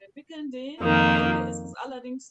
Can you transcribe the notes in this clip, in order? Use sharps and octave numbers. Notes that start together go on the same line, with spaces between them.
F2 D#3 A#3